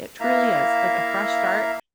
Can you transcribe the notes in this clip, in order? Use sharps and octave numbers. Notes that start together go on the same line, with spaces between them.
A#3 E4 E5 F5 A#5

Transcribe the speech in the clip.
It truly is like a fresh start